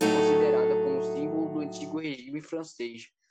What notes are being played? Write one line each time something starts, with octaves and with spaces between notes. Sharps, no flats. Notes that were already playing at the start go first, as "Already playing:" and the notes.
A2 F#3 A3 D#4 A4